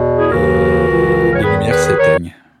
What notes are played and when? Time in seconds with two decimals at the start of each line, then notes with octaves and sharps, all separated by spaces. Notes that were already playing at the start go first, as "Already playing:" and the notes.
Already playing: E2 B2
0.17 E4 G#4
0.30 D#2 C#3 E3 F#4 A#4
0.87 C#2 C#3 E3
1.34 C#5
1.42 E2 D#3 G#4 B4
1.70 G#4 B4
1.84 G#4 B4
1.97 D#3 A#4 C#5